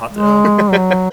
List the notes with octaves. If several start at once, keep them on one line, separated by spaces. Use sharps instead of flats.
G#3
F#3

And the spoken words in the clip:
Hat er.